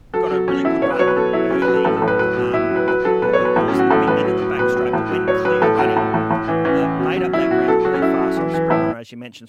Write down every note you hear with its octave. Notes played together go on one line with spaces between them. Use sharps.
F#3 A4
F#3
B2 C#4
F#3 E4
B2 C#5
B4
F#3 C#5
B4
B2 A4
F#3 E4
F#3 C#4
B4
F#3
A4
A2 A4
A4
A2
B4
F#3 B4
B2
B2 E4
F#3
B4
F#3 B4
F#3 A4
B2 B4
C#5
B2
B4
A2
C#4
F#3
F#4
A2 A4
A2 B4
F#3
F#3
B2 B4
F#3
A2
F#3
F#3 C#5
F#3 B4
A2 A4
A2 F#4
A2
A2
A2
E3
E3 C#4
E3
B2
F#3
F#3 E4
B2 F#4
F#3 A4
F#3 F#4
C#4
F#3 E4
F#3
E3
E3
A2 E4